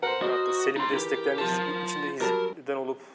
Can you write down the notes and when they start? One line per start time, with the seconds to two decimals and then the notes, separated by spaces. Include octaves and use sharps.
0.03 A#4 C5 F#5
0.22 F#4 D#5
0.77 D#4 C6
0.94 E3 G4 A#4
1.38 F4 A5
2.21 F#3 G3 A#4 A5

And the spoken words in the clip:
da Selim'i destekleyen hizip, içinde hizipten olup